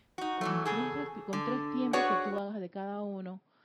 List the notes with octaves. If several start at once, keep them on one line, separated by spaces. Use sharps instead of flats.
D#4 F#4
E3 F#3 A3
C#3 G#4 A4
D3
F#4 G#4 B4 C#5 D5 F#5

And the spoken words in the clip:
con tres, con tres tiempos que tú hagas de cada uno,